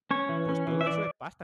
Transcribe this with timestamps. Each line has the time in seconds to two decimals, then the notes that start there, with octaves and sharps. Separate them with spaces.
0.11 C#4 C#5
0.29 E3
0.49 C#4
0.67 E3
0.81 E5
0.86 E3 D5